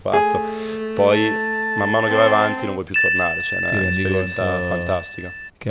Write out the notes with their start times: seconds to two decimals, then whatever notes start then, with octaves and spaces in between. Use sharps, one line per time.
0.14 A3 G#4
1.13 A5
2.08 C4
2.94 A6 E7